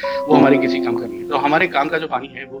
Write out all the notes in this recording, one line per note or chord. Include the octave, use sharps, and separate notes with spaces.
C#5 B5
C4 F#4 E5
F4